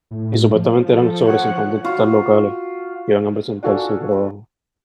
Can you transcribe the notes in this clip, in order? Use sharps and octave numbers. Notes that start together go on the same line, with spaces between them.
A2
F3
A4
C#5 F#5
F4 F#4
D4 F4 F#4 A4 F5 G#5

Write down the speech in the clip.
Y supuestamente eran sobre 50 artistas locales que iban a presentar su trabajo.